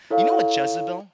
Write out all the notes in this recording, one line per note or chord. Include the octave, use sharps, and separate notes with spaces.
E4 A4 C#5 F5